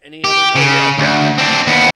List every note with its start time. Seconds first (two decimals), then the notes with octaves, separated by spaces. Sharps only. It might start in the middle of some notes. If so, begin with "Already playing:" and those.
0.24 G4
0.55 C#3
0.98 D2
1.38 C4 D4
1.67 D#2 B3